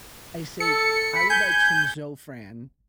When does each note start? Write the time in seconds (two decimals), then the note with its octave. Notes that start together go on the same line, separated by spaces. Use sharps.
0.60 A4 C#7
1.16 B5
1.30 G#5 G6